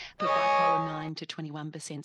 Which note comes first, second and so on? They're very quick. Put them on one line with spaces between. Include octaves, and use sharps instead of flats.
D#5 C#5 G#5